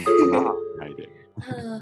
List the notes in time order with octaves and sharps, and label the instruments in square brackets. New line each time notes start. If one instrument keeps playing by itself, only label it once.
[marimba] F4 G#4 A4 C#5 D#6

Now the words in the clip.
のかなぐらいで、